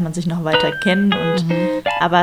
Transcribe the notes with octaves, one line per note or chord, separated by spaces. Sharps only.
D#4 B4 A#5
G6
G#4 B4
D#4 C5
D5 F5 G#5 A5 B5